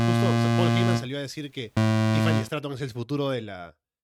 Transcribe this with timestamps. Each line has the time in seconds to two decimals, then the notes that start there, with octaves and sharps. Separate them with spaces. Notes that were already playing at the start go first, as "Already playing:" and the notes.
Already playing: A#2
1.77 A2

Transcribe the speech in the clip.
Justo Paul Heyman salió a decir que Tiffany Stratton es el futuro de la,